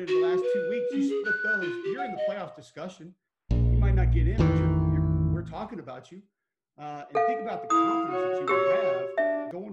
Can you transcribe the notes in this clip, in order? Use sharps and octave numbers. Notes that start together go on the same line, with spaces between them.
F#4
B4
C#4
G#4
F#6
F4
G4
F#5
D#5
A#1
A1 F2 D#3 E3
A4 F5
E4 F5 D#6
F#4 C#5
F#4 G4 C#5 E6
D4 E5